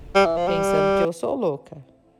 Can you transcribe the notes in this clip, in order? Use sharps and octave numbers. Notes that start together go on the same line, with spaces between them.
G3
E3
F3
G3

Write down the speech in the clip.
pensando que eu sou louca.